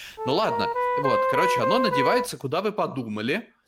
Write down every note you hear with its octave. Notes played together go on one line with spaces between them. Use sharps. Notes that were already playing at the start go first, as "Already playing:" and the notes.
A4
A#4
B4
C5
B4
C5
B4